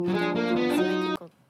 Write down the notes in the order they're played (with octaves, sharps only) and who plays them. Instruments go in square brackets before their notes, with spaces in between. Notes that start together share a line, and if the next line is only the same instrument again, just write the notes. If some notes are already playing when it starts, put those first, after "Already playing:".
Already playing: [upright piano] F3
[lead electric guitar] F#3
G#3
[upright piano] D4
[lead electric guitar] A#3
[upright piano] F4
[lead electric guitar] B3
D4
[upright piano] F#3 [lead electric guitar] D#4